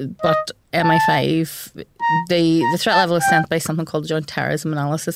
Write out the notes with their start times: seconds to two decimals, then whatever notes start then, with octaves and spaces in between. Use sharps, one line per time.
0.22 D#5
0.82 A5
2.02 A#5
2.62 A#5
2.92 A5
3.21 G5